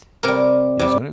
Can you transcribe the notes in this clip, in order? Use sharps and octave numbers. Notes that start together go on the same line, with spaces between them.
C3 G3 A#4
C3 G3